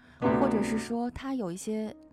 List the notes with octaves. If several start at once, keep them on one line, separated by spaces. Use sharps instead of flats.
D2 C3 B3